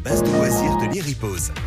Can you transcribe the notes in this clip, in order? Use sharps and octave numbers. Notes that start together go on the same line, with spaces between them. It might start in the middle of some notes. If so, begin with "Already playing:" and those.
A#2 F3 G#3 C#5
D#5
G#5
A#5